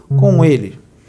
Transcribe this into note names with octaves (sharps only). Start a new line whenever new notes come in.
C#3
C3